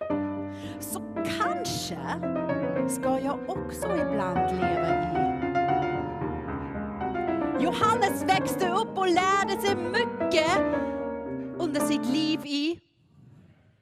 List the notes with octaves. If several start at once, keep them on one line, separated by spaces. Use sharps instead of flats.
D#5
G2 D4 D5
G2
G#1
A3
G2 E4 E5
G2 F4 F5
F1
F1
C4 E4 E5
D#4 D#5
D3 C#4 C#5
B3 B4
A#3 C4 C5
B1 C4 C5
B3
D#2
F3 C#5
D5
C#4 C#5
C#3
E2 F#4 F#5
E2 F4 F5
E5
D2 F4 F5
C3 F#4 F#5
C#3 F4 F5
F4 F5
D2 F#4 F#5
F4 F5
E1
D#2
C#2
G#3
C2 F#4 F#5
F4 F5
C2 E4 E5
D4 D5
F3 C4 C5
B4
A#3 A#4
A2 A#3 A#4
B3 B4
G2 C#4 C#5
D4 D5
D#3 C#4 C#5
C5
B3 B4
G#3 A#3 A#4
G#3
B1
G4
G#4
A3 A4
A#4
G#2 B3 B4
B4
G3 A#3 A#4
B3 E4 E5
D#4 D#5
D#2
D4 D5
A#3 C#4 C#5
A#3
C3
C3
A3 D4 D5
C#3